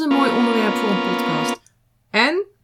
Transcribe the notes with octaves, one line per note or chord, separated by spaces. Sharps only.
A#3 B3 C#4 F4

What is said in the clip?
een mooi onderwerp voor een podcast. En